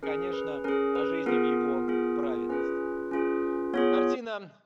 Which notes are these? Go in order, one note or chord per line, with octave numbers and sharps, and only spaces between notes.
C#4 G#4 A#4
B4
C#4 G#4 A#4
B4
B3 F4 G#4 A#4
B3 F4 G#4
C#4 F4 G#4 B4
C#4 F4 G#4
B3 F4 G#4 C#5